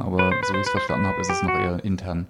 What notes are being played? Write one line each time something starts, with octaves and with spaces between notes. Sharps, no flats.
B4
C5
B4
C5
B4
C5
B4
G4
F#4